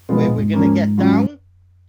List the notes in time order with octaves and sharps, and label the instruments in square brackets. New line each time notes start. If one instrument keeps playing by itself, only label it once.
[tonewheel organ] B2 [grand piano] F3 G#3 B3 F4
[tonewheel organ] A#2
G#2
[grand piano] F3 A#3 C#4
F#3 C#4 F4